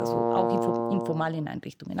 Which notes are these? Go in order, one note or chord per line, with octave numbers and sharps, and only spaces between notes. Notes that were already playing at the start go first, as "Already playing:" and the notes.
Already playing: A#2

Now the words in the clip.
Also auch in informalen Einrichtungen.